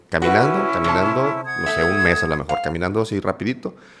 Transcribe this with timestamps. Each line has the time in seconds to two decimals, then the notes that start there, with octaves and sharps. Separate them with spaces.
0.22 C#4 E4 F#4 B4
0.84 C3 A5
1.45 F#5 D#6 G#6
1.66 A3 E5
2.49 F5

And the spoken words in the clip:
Caminando, caminando, no sé, un mes a lo mejor. Caminando así rapidito,